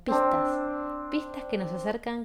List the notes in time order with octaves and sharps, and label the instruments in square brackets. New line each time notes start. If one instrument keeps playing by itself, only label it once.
[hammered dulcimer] C4 D4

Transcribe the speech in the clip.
pistas, pistas que nos acercan